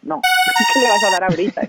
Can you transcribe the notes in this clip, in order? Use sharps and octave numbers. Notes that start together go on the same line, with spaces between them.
F#5
A#5